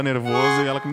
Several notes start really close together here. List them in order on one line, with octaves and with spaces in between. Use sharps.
F#5 G#4 C#6 C6 G#5